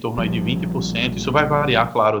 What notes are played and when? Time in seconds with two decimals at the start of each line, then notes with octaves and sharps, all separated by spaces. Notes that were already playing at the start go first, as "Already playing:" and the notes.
0.18 A#1 F3 G3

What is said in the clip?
torno aí de 20%, isso vai variar, claro,